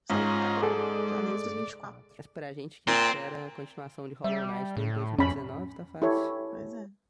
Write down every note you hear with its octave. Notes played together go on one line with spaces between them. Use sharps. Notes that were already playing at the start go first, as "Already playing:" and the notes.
G#2 C#4 F4 A#5
G#4 A4 D5
A#2 C4
G3 E5
A2
F2 C#4 B5
E4 G4 A4 C#5